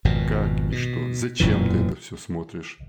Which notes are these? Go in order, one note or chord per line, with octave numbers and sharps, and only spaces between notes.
G#1 F2 B2
B2
E1 F#2 A#2 E3